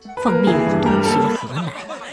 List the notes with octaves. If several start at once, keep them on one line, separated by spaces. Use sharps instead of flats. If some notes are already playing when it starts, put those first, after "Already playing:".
B4
A#3 A#4
E3 G#4
G2
G3 A#4
A#3 A4